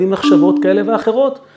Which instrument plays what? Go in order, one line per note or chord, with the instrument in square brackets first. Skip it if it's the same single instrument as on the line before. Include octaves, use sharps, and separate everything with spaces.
[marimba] D4